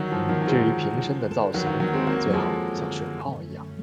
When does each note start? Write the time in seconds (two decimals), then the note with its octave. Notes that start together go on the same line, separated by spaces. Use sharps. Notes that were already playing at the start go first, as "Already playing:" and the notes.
Already playing: D#3 F#3
0.12 F3
0.29 D#3 F#3
0.42 F#3
0.47 F3 G#3
1.54 D#3 F#3
1.67 D#3 F#3
1.80 F#3 A#3
1.93 G#3 C4
2.07 F#3 A#3
2.33 F3 G#3